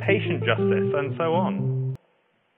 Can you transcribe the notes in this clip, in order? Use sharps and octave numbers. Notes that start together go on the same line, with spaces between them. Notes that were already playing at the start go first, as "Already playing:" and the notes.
Already playing: A2
E3 E4
F4
A2
A4
G3 G4
B2
B2
G3
C3